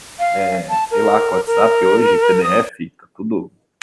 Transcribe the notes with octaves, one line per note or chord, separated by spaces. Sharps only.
F5
A5
A#4
A#4
D#6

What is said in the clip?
é, sei lá, com WhatsApp hoje, PDF, tá tudo